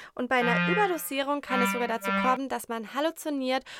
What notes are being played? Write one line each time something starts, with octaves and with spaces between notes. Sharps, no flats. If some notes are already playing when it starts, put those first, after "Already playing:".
F3
G3
G3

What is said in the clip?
und bei einer Überdosierung kann es sogar dazu kommen, dass man halluziniert